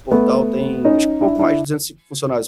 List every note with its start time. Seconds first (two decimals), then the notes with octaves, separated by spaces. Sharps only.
0.11 A3 B3
0.85 C#4 D#4
1.21 D4 E4
1.39 D4 E4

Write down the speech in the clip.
O portal tem, acho que um pouco mais de 200 funcionários.